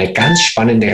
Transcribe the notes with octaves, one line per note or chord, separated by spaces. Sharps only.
A5